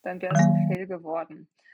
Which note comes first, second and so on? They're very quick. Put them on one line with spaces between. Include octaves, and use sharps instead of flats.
D#3 F#3 A#3